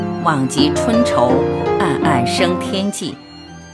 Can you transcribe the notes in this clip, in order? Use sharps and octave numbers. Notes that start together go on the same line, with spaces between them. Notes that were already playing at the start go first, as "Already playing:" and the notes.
Already playing: G#2 F3
F2 D3 F3
D#5
D5
D5
F2 D3 F3 A#4
A#4
G#4
G2 F3 F4
C4
C4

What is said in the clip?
望极春愁，暗暗生天际。